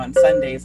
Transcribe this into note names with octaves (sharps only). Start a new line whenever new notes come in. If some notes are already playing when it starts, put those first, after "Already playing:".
C5